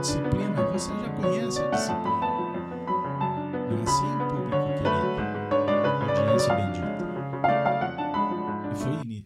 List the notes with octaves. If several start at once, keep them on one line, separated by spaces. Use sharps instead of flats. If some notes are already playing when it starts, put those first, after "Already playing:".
Already playing: C#3 F3 B4
D4
B3
G#3
F2 C#5
F2
G#3
D3
B2 C#5
B2
C#4 D5
A3 F#5
F2 A5
F2 B5
B3 A5
F3
F2
B3
F#3 B5
C#3
F#2 A5
D4
B3
F3
C#3 B5
D4
B3
F#3
D3 C#5
C#4
A3 B4
F#3
G#2
G#2
D4 C#5
G#3 D5
C#3 B4
C#3
D5
C#4 C#5
C#5
F#3
D5
F2 F5
D4
G#3
F3
C#3
C#3
F5
A3 D5
F#3 F5
F2 F#5
D4 A5
G#3 B5
F3
G#2
D4
A3